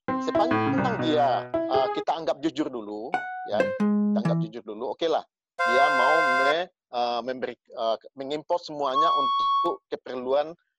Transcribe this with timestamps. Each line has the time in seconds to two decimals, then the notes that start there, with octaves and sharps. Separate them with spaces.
0.08 C4
0.35 E4
0.51 A2
0.66 C#3
0.78 C2
0.99 B2
1.54 E4
1.74 G#4
3.14 F#5
3.60 C5
3.80 G#3
4.25 E3
5.59 C5 F5
8.94 C#6